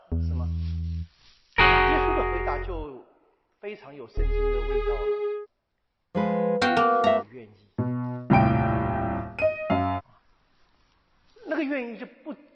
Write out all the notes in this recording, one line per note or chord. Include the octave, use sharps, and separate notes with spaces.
E2
F1 F#4 G#4 A#4
D#1 G#4
F3 G#3 B4
B3 F#4 F5 G5
A#3
A3 E5 A#5
B2
D#1 C2 A2 G5 D7
D#5 D#7
F#2 F5